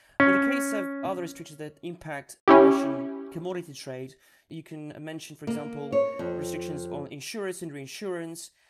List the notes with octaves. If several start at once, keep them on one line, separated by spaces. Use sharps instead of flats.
C#4
C#4 E4 G4
A#3
C#5
F2